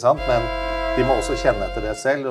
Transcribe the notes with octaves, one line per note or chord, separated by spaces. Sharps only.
F#1 E4 C5 F5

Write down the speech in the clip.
sant, men de må også kjenne etter det selv.